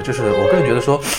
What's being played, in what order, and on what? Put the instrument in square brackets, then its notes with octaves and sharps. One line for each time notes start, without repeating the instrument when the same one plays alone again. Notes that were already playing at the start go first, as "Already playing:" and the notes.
Already playing: [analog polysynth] G#4
C5
C5
C#5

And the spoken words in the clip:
就是我个人觉得说，